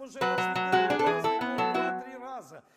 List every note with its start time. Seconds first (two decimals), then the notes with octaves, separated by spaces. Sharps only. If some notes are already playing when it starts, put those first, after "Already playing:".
0.21 F#3 B4
0.38 F#3
0.55 F#3
0.72 G#3 F#4
0.90 D4 G#4
0.99 A4
1.06 E3 G#4
1.24 E4 A4
1.41 B3
1.58 F#3 A4
1.74 E4 F#4